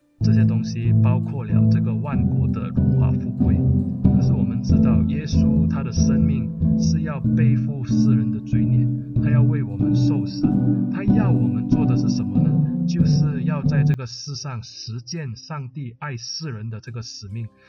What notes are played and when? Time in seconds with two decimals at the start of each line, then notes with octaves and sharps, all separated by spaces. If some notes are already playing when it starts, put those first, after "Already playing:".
0.21 A2 E3 A3
0.85 A2 E3 A3
1.49 A2 E3 A3
2.13 F2 C3 G3 B3
2.76 F2 C3 G3 B3
3.40 F2 C3 G3 B3
4.04 F2 C3 G3 B3
4.69 F2 E3 A3
5.32 F2 E3 A3
5.96 F2 E3 A3
6.60 F2 E3 A3
7.24 B2 A3 D4
7.89 B2 A3 D4
8.53 B2 A3 D4
9.16 B2 A3 D4
9.79 B2 G3 B3 D4
10.43 B2 G3 B3 D4
11.08 B2 G3 B3 D4
11.71 B2 G3 B3 D4
12.35 D3 F3 B3
12.99 D3 F3 B3
13.63 D3 F3 B3